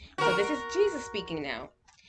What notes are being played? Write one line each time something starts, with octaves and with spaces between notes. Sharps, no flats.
F#4 A#4